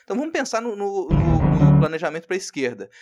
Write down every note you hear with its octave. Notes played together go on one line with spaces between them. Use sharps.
A1 D2 G2
A#1 D#2
E1 C2 F2 D3
D2 D3 F#3 C#4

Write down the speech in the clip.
Então vamos pensar no, no, no, no planejamento para a esquerda.